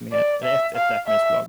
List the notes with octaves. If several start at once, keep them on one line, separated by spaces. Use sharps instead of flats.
D5
E5
F5
E5